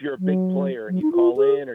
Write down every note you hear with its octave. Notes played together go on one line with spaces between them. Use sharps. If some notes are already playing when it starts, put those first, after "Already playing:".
F#3
F#3
D#4
F4
G#4